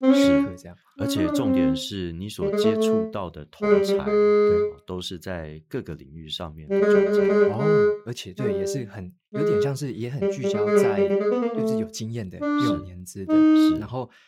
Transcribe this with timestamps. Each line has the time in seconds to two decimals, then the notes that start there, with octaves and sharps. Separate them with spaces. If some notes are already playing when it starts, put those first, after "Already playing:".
0.03 C4
0.11 C#4
0.99 C#4
1.16 D#4
1.25 D4
1.34 C#4
1.43 C4
2.42 G3
2.52 G#3
2.64 A3
2.75 A3
3.62 G#3
3.71 G3
3.88 G3
4.07 G#3
6.70 G3
6.82 G#3
6.94 G3
7.05 G#3
7.17 G3
7.29 G#3
7.41 G3
7.57 G#3
8.39 G#3
8.46 G3
9.34 G#3
10.22 G3
10.43 G3
10.54 G#3
10.65 G#3
10.76 G3
10.97 G3
11.09 G3
11.20 G#3
11.31 B3
11.42 A#3
11.54 A3
12.41 D4
13.29 D#4